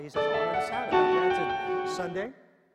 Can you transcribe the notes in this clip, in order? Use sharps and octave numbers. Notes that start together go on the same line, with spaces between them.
A4 D5
E5
F#5
G5
F#4 A5
G5
G5
F#4